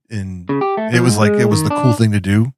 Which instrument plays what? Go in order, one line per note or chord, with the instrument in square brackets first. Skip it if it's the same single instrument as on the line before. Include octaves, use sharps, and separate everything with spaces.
[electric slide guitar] C#3
G4
A3
F3
G#2
G#3
D#3
D4